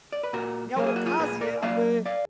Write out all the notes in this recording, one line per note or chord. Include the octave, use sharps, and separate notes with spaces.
D5
B4
A#2 F#4 A#4
F#3 A#3 A#4
G#4
F#4
F4 G#4
A#2 G#4 B4
A#4 D5
F#3 A#3 D5 F5
D5 F5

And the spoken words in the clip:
Miał okazję, aby